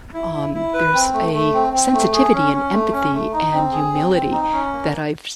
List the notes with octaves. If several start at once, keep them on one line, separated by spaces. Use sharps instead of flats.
E4
E4
E4
B4
C4
A3
A3
C4
C4
A3
G#4
C#4
C#4
A3
C#4
A3
D#4
C4
G#4
C4
C4
D#4
C#4
A#3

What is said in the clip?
Um, there's a sensitivity and empathy and humility that I've